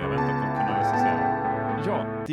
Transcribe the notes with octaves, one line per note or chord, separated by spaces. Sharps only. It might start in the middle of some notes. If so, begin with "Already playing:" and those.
Already playing: C#2 C#3
B3 A5
E4
G5
A2 F#5
G5
B3 A5
E4
A2
A3
A3